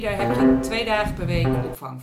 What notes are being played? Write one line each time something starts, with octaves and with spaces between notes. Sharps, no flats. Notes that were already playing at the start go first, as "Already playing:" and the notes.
Already playing: C#3
A2
A#2
B2
C3
C#3
C#3
C3
B2
C3
B2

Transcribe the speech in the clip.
daar heb je twee dagen per week opvang